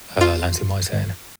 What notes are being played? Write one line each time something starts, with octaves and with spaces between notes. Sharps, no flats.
F4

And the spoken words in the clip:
ää, länsimaiseen